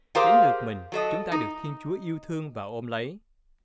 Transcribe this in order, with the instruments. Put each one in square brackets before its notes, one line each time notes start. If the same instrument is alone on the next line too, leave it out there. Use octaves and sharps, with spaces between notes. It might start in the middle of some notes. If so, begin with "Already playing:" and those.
[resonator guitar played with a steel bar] F4 G4 G#4 A#4 C5 F5
F#3 A4 D#5
D#4